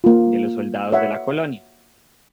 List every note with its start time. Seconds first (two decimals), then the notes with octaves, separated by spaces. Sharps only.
0.04 A#3 F4
0.92 C#5 E5 F#5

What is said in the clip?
de los soldados de la colonia.